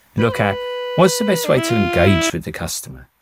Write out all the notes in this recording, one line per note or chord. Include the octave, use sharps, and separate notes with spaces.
B4
C5
B4
D4
E4
F4
E4